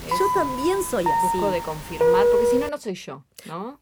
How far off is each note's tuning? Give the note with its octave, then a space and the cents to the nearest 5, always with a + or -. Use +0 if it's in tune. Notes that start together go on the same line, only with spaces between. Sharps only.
B5 +20
A#5 -25
B4 -45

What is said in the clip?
Yo también soy así. Busco de confirmar, porque si no, no soy yo, ¿no?